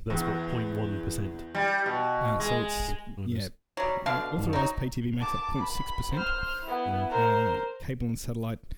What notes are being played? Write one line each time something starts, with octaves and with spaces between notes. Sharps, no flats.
E2
G3
B2
G#3
F#3 G3
B2 D3 F5
F#3 D#4
A5 D6
B5
C5 F6
B3 E4
A#4 C5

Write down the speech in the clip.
That's what 0.1 percent. Uh, so it's yeah, uh, authorized pay TV makes up 0.6 percent. Wow. Uh, cable and satellite